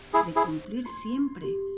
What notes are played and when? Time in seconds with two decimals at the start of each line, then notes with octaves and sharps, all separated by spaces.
0.14 E4 G#4
0.36 E4 G#4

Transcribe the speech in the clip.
de cumplir siempre